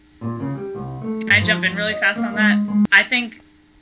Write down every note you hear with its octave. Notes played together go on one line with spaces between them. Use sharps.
A#2
C#3
G3
C2
A3
G2
F3
F2
D#5
A#3
G#3
G#3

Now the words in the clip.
Can I jump in really fast on that? I think,